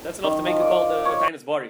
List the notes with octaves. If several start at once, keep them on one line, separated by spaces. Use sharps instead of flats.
D#3
F3
D5
C#5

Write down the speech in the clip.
That's enough to make it called a, a tainus bari.